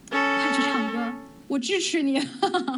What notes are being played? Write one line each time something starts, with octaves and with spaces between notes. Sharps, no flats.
C#4 A4